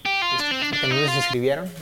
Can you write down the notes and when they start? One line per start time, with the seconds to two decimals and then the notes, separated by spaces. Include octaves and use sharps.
0.06 G4
0.22 F4
0.40 D4
0.51 C4
0.62 D4
0.73 D4
0.91 D#4
1.08 F4